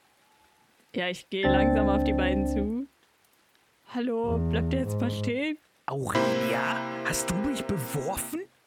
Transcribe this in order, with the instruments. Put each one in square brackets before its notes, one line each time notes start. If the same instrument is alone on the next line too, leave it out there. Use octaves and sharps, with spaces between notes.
[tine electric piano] C#2 C4 D4 A6
[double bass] E2
G#2
[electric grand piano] C3 A#3 E4 C5 B5